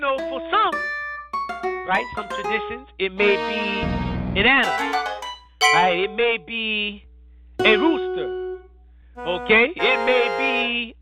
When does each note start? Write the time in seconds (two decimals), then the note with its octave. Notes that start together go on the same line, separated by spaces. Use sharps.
0.18 E4
0.72 D5
1.33 C#6
1.49 F5
1.63 F#4
1.95 B5
2.17 F5
2.30 C5
2.44 G#4
3.19 A#3 D#4
3.83 F1 B1 E2
4.63 G4 B4 E5 F#5
4.78 A#3 C#4 F4 A4
4.93 B4 F#5 D6 F#6
5.06 G#4 C5 D#5
5.22 B5
5.61 A4 F#5 C6 B6 D7 F#7
7.59 F#4
9.17 B3
9.79 G#4 A#4 C5 F5 A#5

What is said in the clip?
know, for some, right, some traditions, it may be an animal, right? It may be a rooster, okay? It may be